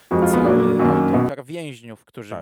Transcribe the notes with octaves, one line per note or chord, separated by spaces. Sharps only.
F2 F3 G#3 F#4
F4
B3
A#2 F#3 A#3 D4
F#2 D#3 A#3
B2